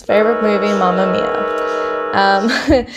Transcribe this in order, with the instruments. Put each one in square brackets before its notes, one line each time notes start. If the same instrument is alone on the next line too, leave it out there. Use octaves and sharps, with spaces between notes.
[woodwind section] G#3 D#4 A#4 B4 C#5 E5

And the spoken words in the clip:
Favorite movie, Mamma Mia. Um,